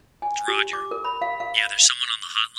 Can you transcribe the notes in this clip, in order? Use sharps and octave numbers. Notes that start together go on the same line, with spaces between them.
G#5
G4
D6
A#4
B5
F5
F5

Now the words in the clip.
Roger. Yeah, there's someone on the hotline.